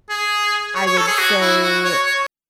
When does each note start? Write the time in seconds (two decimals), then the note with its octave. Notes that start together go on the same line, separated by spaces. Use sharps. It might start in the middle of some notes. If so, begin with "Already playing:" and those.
0.10 G#4
0.75 C#5
0.87 C#5
0.97 A4
1.08 G#4
1.19 F#4
1.41 E4
1.63 F#4
1.84 C#5
2.06 C#5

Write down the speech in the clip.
I would say,